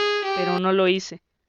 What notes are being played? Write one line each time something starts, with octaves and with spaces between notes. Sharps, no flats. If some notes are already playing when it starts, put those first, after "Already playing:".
Already playing: G#4
G4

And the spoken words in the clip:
Pero no lo hice.